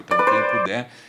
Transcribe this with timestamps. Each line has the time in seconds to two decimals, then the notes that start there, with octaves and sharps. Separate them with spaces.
0.11 D5
0.19 B4
0.27 C5